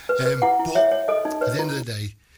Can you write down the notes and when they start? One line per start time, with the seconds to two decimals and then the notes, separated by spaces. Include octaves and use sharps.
0.09 B4
0.26 B4
0.42 E4 F#5
0.60 E4
0.75 C#5 E5
0.91 C#5
1.08 A4 D#5
1.25 D#4
1.41 B4 C#5
1.59 E4